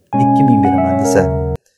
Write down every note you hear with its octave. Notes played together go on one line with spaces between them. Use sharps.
B2 G#3 C#4 G#5
F#5
E5
C#5
A#4
D#2 C#3 F#3